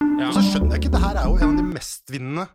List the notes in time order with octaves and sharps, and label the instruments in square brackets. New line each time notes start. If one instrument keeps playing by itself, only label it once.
[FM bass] D4
G3
D2
A#1
E1
D4